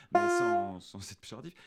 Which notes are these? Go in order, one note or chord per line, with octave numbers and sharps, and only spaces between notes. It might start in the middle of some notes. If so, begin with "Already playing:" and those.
F4